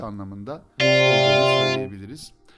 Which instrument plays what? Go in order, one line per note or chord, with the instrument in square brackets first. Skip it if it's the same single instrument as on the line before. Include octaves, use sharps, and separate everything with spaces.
[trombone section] C3 [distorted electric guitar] F4 [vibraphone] D5